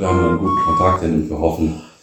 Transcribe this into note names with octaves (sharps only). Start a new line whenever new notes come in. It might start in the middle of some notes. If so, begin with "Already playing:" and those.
C#4 F4 A#4 C6
C#6